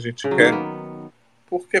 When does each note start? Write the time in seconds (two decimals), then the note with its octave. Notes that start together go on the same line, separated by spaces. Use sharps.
0.24 C#3
0.31 F#3
0.38 D#3
0.45 A#3
0.52 B3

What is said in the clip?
a gente quer. Porque